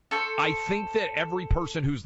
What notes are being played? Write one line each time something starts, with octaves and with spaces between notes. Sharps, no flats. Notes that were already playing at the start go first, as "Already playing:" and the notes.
A4 C5 C#6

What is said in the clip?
I think that every person who's